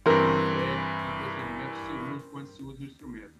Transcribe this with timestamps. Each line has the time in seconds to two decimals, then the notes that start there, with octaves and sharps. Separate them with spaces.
0.06 G2 E3 C4 A#4